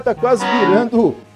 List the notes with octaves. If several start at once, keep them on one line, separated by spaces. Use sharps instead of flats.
D#3
B3 C#4 D#4 A#5
D3 A3 D4